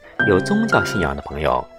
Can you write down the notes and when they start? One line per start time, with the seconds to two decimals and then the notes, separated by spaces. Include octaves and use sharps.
0.20 C#3 G3 C4 G6
0.72 F6